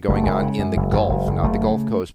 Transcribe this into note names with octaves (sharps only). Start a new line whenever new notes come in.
F#1 G#3
A3
F#1 G#3
C#3
F#2
F#1
F#1
F#1
F#1
F#1 A3
C#3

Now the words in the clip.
going on in the Gulf, not the Gulf Coast,